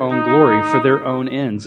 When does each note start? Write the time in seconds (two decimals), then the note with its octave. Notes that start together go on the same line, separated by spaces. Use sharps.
0.10 D#4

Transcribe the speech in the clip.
own glory, for their own ends.